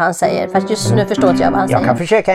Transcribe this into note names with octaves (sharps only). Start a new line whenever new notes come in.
F#3
G3
G3
C3
C3
A#2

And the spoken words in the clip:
han säger. För att just nu förstår inte jag vad han Mm. Jag säger. kan försöka